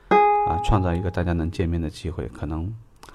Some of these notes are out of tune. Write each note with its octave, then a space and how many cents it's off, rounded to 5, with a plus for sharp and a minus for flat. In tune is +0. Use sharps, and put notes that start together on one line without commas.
G#4 -5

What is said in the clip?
啊，创造一个大家能见面的机会，可能